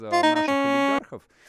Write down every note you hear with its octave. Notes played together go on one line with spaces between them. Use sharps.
F4
D#4
D#4
C#4